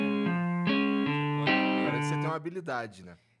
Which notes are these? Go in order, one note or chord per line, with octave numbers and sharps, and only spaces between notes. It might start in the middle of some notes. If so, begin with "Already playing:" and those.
Already playing: G#3 C#4
F3
G#3 C#4
D3
G3 C4 D#4 G4
D3